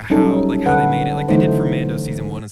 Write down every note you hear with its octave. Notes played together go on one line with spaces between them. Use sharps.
F#3 G3 C#4 D#4 A4
D3 A4 B4 F#5
D3 E3 F#3 A3 D#4 C5